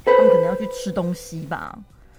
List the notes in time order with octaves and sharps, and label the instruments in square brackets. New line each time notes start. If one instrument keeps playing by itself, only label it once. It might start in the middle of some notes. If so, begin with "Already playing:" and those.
[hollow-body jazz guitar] A4 B4 C5